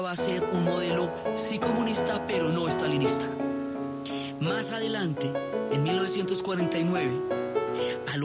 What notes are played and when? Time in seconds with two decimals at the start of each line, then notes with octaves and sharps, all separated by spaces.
0.18 E2 B4
0.42 A4
0.54 E2
0.66 C#5
0.89 E2 B4
1.25 A3 C#5
1.61 E2 B4
1.96 E2 B4
2.32 B2 B4
2.67 E2 F#4
3.04 C#3 A4
3.40 C#4
3.75 C#3
4.10 C#3
4.45 C#3 B4
4.82 C#3
5.17 C#3 B4
5.35 C#5
5.53 A3 B4
5.71 A4
5.88 B2 F#4
6.25 F#3
6.59 F#3 E4
6.95 B2 F#4
7.31 B2 C#5
7.55 A4
7.67 B2
7.78 B4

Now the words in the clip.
va a ser un modelo sí comunista, pero no estalinista. Más adelante, en 1949, al